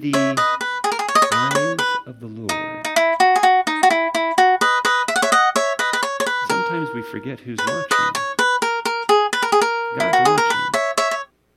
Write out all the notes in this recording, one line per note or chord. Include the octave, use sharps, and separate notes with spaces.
C#5 E5
B4 D#5
B4
G#4
A#4
G#4
C#5
D#5
C#5
B4 D#5
B4
C#5
B4
D#4
D#4
E4
F#4
G#4
F#4
D#4
F#4
E4
E4
F#4
B4 D#5
B4 D#5
E5
F#5
C#5 E5
D#5 F#5
C#5 E5
B4 D#5
B4
C#5
C#5
B4
A#4
B4
C#5
B4 D#5
C#5
B4
A#4
A#4
G#4
B4
A#4
G#4
A#4
E4
F#4
G#4
A#4
B4
C#5 E5
C#5 E5
C#5